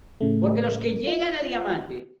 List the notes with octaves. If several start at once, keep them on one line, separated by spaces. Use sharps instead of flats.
A2 C#3 A3
F4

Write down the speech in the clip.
Porque los que llegan a diamante